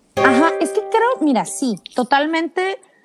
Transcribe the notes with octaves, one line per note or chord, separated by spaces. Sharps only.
G4 C5 C#5 D#5 G5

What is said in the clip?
Ajá, es que creo, mira, sí, totalmente,